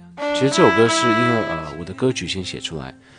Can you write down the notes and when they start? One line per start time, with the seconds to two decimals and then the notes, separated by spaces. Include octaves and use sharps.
0.18 D4
0.54 E4
0.88 E4